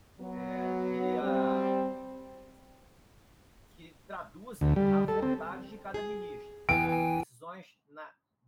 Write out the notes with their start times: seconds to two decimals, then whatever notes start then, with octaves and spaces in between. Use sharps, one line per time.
0.21 F#3 B3
1.22 G3 C4
4.61 D2
4.76 G3
5.08 A4
5.23 C4
5.94 G#4
6.69 E3 B3 G5 G#5 D7
6.88 G5 G#5